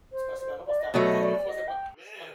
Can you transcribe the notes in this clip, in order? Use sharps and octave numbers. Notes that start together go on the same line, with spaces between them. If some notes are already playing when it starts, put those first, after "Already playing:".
C5
C5
D5
D#5
B2 F#3 A3 D#5
D5
D#5
G5